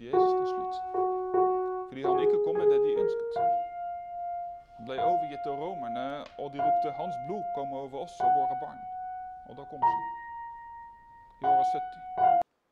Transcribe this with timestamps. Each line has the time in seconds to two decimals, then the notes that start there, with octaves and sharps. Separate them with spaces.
0.13 F#4
0.94 F#4
1.34 F#4
2.04 F#4
2.15 G#4
2.55 G#4
2.96 A#4
3.36 F5
4.98 F5
6.59 F5
8.20 F#5
9.82 A#5
11.44 F#5
12.18 F#5
12.23 F5